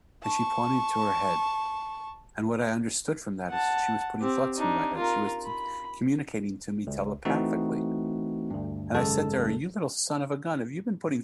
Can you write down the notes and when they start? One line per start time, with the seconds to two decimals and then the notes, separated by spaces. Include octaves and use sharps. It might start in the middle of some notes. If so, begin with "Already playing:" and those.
0.22 A5 C#6
3.50 F#5 A5
4.20 C4 G4
4.57 D4 D#4
4.96 F4 A#4
5.44 B5
6.87 C#2
7.25 E3 A3 C4 D#4 F#4
8.50 D2 G2
8.94 G#1 F#2 C#3 G#3 A4 A5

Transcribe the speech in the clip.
And she pointed to her head. And what I understood from that is that she was putting thoughts into my head. She was t- communicating to me telepathically. And I said to her, You little son of a gun, have you been putting